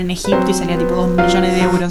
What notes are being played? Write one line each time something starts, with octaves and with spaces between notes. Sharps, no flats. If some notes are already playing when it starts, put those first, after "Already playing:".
B4
F#3 C4 C5
B3
F#3 F4 F5
F#3